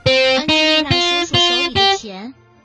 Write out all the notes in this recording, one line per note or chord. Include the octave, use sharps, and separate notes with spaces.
C4
D#4
F4
F4
G4